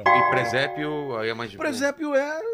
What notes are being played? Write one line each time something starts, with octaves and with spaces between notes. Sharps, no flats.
F#4 D5 F5 G5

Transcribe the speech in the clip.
E entendeu? presépio, aí é mais. Presépio é.